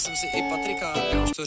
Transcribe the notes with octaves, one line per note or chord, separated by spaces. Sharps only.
F#5
C#4 A4
E3 G3 B3 E4
G1 D4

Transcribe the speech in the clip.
jsem si i Patrika, jakožto